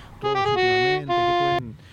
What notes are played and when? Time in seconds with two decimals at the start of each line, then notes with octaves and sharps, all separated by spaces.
0.24 G#4
0.35 G4
0.46 G#4
0.56 F#4
1.10 F4